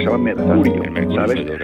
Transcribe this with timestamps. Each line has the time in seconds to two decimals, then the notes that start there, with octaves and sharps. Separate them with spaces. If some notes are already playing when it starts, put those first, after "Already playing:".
Already playing: F#2 F3 G#3 B3
0.10 B4
0.38 F#2 F3 G#3 B3 D5
0.66 A#4
0.95 F#2 F3 G#3 B3 D4
1.10 D#4
1.23 F4
1.37 D4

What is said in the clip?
se llama mercurio. ¿sabes?